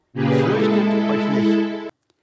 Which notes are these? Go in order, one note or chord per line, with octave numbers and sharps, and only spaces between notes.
A#2 C#3 A#3 G4 G#4 B4
G#3 E4 A4